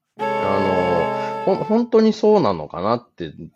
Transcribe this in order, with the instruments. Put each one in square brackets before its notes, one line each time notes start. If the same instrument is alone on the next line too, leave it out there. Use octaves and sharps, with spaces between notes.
[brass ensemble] C3 G#3 [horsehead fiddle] A4 [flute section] C#5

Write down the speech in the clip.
あの、ほん、本当にそうなのかなって、